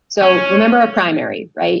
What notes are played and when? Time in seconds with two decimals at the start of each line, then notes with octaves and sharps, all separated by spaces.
0.22 C#4